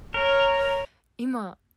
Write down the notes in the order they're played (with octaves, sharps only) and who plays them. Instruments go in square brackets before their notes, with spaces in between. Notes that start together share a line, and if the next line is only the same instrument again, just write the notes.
[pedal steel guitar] A#4 [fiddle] C#5